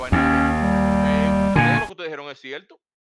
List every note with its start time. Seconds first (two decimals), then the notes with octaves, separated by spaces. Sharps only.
0.12 D#2 C#4
0.61 G3
1.56 A#2 D3 G#5